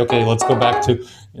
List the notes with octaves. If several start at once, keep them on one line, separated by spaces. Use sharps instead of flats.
G#4
F#4
D4
F#4
G#4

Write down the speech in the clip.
okay, let's go back to, you